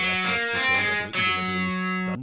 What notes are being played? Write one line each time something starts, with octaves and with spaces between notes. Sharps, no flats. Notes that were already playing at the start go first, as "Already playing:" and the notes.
Already playing: F#3
A#3
C4
G#3
F#3